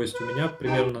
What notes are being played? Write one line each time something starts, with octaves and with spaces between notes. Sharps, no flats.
B4
D#4 F#4 G4 G5 A5